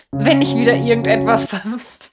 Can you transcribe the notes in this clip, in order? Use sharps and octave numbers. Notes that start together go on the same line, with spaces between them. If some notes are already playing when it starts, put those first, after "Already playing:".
C#3
F#3 C#4
C#3
F#3 C#4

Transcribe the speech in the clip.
wenn nicht wieder irgendetwas ver